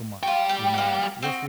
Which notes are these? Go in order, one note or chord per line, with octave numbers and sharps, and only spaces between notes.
G3 F4 F#4 G5
G4
A#3 F#5
C4 F#4 D#5